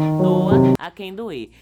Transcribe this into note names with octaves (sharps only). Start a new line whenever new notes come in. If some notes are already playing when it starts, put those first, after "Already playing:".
Already playing: D#3
F#3
C3